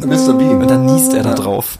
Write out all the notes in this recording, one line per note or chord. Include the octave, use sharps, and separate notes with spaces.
C4